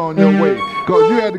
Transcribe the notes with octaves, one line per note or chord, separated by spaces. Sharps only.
G3
C#6
A4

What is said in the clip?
on your way because you had to